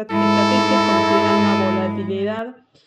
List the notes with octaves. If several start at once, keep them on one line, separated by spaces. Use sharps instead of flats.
G#2 G#3 E4 A4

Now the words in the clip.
estrategias consideran una volatilidad